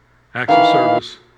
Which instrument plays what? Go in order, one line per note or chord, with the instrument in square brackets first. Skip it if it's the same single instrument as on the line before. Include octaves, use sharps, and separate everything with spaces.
[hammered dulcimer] D#3 E3 B5 [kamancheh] F5